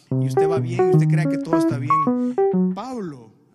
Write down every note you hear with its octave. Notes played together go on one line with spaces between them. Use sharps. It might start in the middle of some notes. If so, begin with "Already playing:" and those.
C3
G4
B2
F#4
D#3
C#4
E4
B2
C#6
B3
G4
F#3